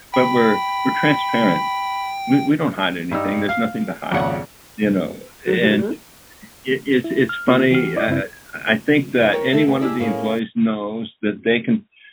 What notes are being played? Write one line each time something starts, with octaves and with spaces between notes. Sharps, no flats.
G5 B5
G2 G3 D#4 E6
F5
G#1 F2 A#2 C#3 F#5
E4
F6
A#3 C4 F4
E3 F#4 G4 F6
E4 D5 D#5
G2 C#3 C4 E4
C#3 E3
A#4 C#5 G5
G3 A3
F#2 B3
D4 E4 G4 G#4 D5 D#5
A2 A#3 C#4 G#4